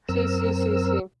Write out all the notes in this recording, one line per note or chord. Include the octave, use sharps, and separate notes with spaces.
F#2 C4 A#4 E6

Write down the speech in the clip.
Sí, sí, sí, sí.